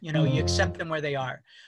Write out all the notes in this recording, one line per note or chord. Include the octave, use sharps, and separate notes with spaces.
D#3
C3
F2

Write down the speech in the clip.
You know, you accept them where they are.